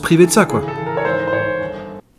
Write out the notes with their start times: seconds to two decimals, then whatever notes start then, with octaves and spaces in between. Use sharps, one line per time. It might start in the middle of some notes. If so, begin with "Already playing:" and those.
Already playing: D2 D3
0.21 E3 A4
0.49 C#3 G#4
0.68 A4
0.77 E3
0.86 A#4
0.97 C#5
1.05 G#2 C5
1.28 C5
1.33 G#2 C#5
1.61 G1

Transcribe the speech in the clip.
priver de ça, quoi.